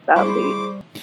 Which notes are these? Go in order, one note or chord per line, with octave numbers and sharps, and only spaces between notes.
G3 E4 G#4 C5 B5 C#6 D6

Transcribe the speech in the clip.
tā bija.